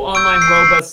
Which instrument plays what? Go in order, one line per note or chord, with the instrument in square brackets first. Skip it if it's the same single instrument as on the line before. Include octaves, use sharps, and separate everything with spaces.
[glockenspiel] C#6 E6 G6 D7
C7
C7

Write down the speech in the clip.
online robust